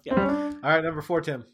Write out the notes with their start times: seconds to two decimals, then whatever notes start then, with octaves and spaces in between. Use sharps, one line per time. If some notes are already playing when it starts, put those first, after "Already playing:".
0.11 C4
0.17 G3
0.23 C#4
0.29 D4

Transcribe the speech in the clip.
Yeah. All right, number four, Tim.